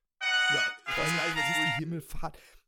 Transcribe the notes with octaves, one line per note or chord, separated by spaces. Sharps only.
G3 D#4 D#5 F#5
G#3 B3 C4 G#4 B4 F5
D5 F5 A5 A#5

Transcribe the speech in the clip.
ja, ich Vor weiß gar nicht jetzt, wo Christi ich... Himmelfahrt.